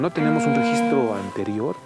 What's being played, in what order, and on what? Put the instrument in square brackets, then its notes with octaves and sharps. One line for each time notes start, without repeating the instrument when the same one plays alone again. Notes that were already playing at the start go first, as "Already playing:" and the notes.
[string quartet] A#3